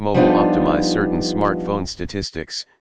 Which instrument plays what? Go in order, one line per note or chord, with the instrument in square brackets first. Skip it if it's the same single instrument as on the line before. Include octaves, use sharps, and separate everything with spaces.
[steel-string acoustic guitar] F3 G3 B3 D4 D#4 F4